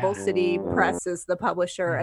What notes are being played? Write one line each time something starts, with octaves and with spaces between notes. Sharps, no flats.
G2
F2